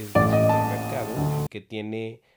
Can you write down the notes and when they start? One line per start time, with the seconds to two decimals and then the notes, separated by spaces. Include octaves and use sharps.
0.15 A1 A2 D5
0.32 D#5
0.49 A5
1.17 D2 D3